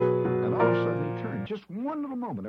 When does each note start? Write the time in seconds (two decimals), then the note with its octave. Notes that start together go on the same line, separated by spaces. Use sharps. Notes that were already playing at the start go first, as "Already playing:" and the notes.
Already playing: B2 F#3 G#4 B4
0.25 B2 F#3
0.59 A#2 F3 A#4 D5